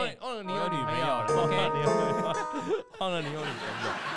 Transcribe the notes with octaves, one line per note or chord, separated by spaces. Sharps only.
D#4
D2 A#3 D#5
F3 G#3 A3
B4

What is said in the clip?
忘了你有女朋友了。OK，忘了你有女朋友。